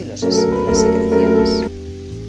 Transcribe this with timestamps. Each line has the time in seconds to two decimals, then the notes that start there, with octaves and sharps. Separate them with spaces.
0.22 F#3 A3 C#4 A#4
0.31 A4
0.37 A#4
0.52 B4
0.67 F#3 A3 C#4 A#4
0.75 A4
0.84 A#4
1.11 F#3 A3 C#4 A#4
1.26 A#4
1.34 A4